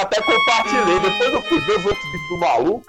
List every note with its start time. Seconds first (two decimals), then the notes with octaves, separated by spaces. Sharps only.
0.21 C#6
0.64 G#3 D6
1.01 D#5
1.43 A4 D#5
1.90 C6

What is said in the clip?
até compartilhei. Depois eu fui ver os outros vídeos do maluco,